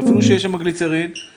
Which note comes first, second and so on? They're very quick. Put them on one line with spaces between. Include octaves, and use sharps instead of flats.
C4 A#3 G#3 A2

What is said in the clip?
אפילו שיש שם גליצרין,